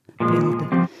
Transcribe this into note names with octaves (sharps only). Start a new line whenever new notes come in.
A#2 F3 G#3
F3 C4 G4